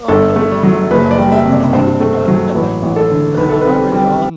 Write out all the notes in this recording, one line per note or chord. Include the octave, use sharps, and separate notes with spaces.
G1 A4
A3
F#3
F#1 B4
D5
G3
E5
C3
D5
G2 C5
A3
C5
F#3
A1 B4
A1
A4
D3
B1 B4
A4
C4 B4
G3